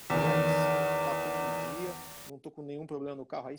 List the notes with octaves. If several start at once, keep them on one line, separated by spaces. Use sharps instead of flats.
E2 D#3